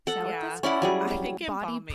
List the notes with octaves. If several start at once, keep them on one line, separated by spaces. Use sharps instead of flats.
A4 F#5
C#4 E4 D5 F#5
F#3 G3 G#4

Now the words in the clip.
Is that Yeah. what that's called? I Like think body embalming.